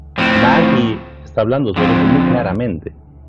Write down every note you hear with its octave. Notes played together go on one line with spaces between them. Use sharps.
A2 F3 C4
D3 F3 C4